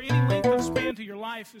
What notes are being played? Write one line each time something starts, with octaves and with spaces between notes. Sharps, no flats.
B2
G3
B3
E2
C5